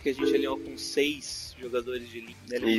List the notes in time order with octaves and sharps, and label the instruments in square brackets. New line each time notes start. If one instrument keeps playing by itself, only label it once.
[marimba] C#4 E4 G#4 A4